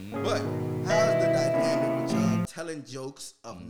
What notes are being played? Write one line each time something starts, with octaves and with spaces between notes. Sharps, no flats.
G#2 A#3 C#4 G#4
B2 D#3
G2 E3 E4 D#5 E5
C3 D#3 A#3 B3 C#4 E4
A1 F3